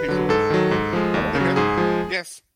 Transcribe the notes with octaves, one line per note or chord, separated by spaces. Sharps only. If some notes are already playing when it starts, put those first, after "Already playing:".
Already playing: B4
D3 F#3
G#2 A4
D#3 F#3
G#2
F3 G#3
D#2
C#3
F#3
G#2 G#4
F3 G#3